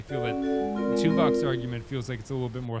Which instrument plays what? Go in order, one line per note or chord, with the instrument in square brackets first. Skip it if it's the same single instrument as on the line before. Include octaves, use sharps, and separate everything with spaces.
[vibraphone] F#4 A4 D5 F#5
C#4
F#4 A4 D5 F#5
G#3
C4 F4 A#4 D5
G#3
C4 F4 A#4 D5
F4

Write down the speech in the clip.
feel that Tuvok's argument feels like it's a little bit more